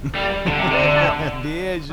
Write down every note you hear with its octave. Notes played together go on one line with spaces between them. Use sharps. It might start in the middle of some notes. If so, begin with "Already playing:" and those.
G3
D3
C3
D3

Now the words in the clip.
né? Beijão. Beijo.